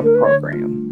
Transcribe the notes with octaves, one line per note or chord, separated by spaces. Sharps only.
A#4
B4
C#5